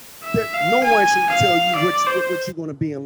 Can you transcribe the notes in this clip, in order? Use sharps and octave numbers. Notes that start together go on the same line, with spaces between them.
E5
F5
G#5
F5
D5
C5